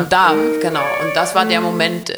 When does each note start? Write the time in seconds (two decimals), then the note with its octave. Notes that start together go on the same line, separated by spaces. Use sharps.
0.23 D#4 A#4
0.73 C#5 D5
1.35 A3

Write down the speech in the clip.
Und da, mhm. genau. Und das war der Moment.